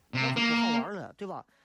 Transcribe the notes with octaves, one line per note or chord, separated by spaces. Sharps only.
C3
A#3